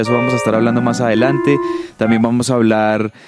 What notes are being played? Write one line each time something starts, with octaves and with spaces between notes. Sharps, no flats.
G#4 C5 D5 A#5 D6
E3 F#3 G#3 B3 C4 D4
E4 F4
G#4 F5 G5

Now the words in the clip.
Eso vamos a estar hablando más adelante. También vamos a hablar